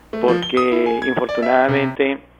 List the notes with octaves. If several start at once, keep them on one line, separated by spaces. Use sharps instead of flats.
A3
F3
G7
D#6
E4
G#5
G#6
D5
E5
C3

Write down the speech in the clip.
porque infortunadamente